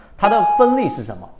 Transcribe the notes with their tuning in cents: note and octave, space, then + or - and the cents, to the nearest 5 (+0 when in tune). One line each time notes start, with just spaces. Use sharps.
G#5 +5